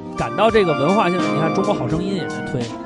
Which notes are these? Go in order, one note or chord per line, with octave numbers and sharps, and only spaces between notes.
G3 D6
D4 F5
B2 D3 G#3 A#3 C4 D#4
D#3 F#5